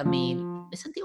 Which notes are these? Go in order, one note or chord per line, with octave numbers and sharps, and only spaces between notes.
F3